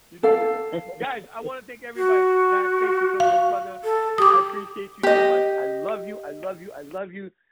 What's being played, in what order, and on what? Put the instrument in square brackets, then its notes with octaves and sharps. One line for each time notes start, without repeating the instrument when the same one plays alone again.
[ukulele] A4 F5
[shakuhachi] F#4
[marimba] F5
[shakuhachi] A4
[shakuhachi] G4 [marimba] D6 D#6
[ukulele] G4 D#5